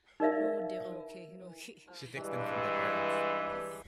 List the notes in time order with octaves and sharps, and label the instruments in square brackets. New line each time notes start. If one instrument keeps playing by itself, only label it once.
[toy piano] D#4 A#4 D5 E5 F5
[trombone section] G2 E3 G#3